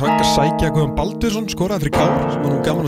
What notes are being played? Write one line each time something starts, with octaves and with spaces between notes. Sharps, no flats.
D#3 A3 E5 G#5 A#5
F2 A#2 D3 E3 F3